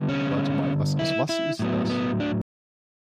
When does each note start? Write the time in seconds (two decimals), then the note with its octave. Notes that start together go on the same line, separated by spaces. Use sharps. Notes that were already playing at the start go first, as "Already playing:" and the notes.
Already playing: D3 G3 B3
0.09 C#4
0.99 E4
1.29 E4
1.59 A2 F#3 B3
1.89 B3
2.20 D4